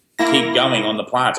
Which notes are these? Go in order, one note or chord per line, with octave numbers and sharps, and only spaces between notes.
A#3 E4 A#6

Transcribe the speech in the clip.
keep going on the plants.